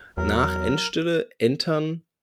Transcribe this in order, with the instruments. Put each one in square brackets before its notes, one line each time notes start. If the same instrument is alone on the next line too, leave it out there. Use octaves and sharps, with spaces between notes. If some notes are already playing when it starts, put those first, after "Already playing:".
[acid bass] E2 [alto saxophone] F#3 [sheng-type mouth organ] A#4